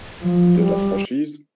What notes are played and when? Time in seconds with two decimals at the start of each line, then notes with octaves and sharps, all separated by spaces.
0.22 F3
0.59 G3